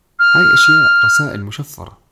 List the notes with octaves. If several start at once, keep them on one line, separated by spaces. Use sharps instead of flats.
F6